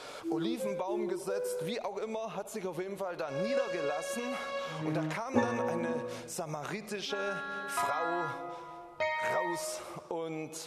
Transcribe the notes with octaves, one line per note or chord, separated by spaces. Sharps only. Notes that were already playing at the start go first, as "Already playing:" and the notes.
E4
C5
F4
B4
C#5
C#5
D#3
A#2 B3 C#5 G#5 A#5 A6
C#4
F5 B5 D#6
D#5 A#5 C7 C#7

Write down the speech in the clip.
Olivenbaum gesetzt, wie auch immer, hat sich auf jeden Fall da niedergelassen. Und da kam dann eine samaritische Frau raus und